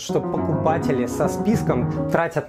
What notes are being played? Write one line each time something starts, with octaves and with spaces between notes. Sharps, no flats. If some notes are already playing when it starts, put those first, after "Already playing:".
F#3
F3
F#2
G#1
C#3
B3
B2
C#2
F#3
F#3
D#2
E1
D#3
C#4